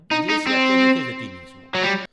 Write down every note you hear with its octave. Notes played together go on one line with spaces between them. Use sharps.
D#4
D#4
C4
F#3
G3